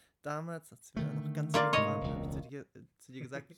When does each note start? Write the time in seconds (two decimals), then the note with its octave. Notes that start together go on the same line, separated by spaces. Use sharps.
0.97 D3 D#3 A3
1.54 A#3 F4 D5
1.73 G#2 C3 A3 C#5 D#5
2.01 E1 C#2